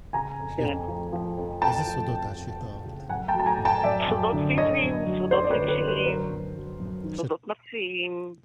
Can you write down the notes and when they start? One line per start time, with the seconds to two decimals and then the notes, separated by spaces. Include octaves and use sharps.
0.13 C#3 G#5 A#5
0.39 F2
0.63 F2
0.88 F3
1.12 F3
1.38 F2
1.61 F2 G5 A5
1.87 F3
2.11 F2
2.36 F2
2.60 F2
2.85 C#3
3.09 F#2 F#5 G#5
3.28 G5 A5
3.34 F#3
3.40 A5
3.46 G#5 A#5
3.59 F#2
3.65 G5 A5
3.83 F#2 D5 E5
4.08 F#2
4.33 D3
4.57 D3 C#5 D#5
4.82 F#2
5.06 F#3
5.31 F#2 C5 D5
5.44 D5
5.50 B4 C#5
5.56 D3
5.68 B4 C#5
5.81 D3
5.87 B4 C#5
6.05 F#2 A#4 C5
6.30 F#2
6.55 F#3
6.80 F#2
7.04 D#3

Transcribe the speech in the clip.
כן. איזה סודות את שחררת? סודות פיזיים, סודות רגשיים, סודות נפשיים.